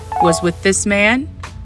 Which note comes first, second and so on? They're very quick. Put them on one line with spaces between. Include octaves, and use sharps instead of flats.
A5 F#5 G#5 C#6 E5